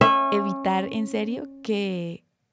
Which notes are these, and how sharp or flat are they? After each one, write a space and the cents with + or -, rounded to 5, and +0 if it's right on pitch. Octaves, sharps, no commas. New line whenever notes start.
C#4 -25 E5 +0